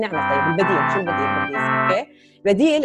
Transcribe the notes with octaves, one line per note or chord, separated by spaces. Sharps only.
G2 G3 C4 G5
C3 E3 A3 C4 A5
G2 G3 C4 G5
C3 A3 C4 E5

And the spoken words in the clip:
نعمل طيب؟ البديل شو البديل؟ برديس أوكي؟ البديل